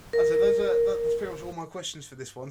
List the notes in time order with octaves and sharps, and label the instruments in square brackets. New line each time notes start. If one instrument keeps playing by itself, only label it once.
[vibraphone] A#4